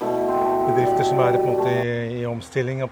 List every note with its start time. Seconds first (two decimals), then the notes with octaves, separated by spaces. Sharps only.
0.01 B2 A3 E4
0.28 C4
0.41 B2 A3 B3
0.60 C4
0.80 B2 G3
1.18 B2 G3
1.58 C3 E3 A3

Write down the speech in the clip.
bedrifter som er på en måte i, i omstilling?